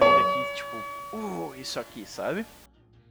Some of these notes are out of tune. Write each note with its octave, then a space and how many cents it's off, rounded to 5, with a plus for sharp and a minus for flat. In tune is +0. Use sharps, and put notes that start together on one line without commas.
C#5 +40